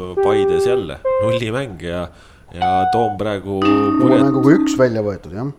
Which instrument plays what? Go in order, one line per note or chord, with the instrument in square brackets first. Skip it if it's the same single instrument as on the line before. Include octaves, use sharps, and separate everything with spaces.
[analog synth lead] G4
C5
[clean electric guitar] F#5
[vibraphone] C#4 D#4